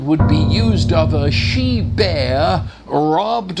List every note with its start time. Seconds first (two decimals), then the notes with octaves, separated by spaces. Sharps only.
0.19 F1 D2 G2 A#2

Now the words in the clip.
would be used of a she bear robbed